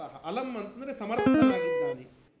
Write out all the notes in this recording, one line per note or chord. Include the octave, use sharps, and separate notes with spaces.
G#4
C4
D#4
C4
B4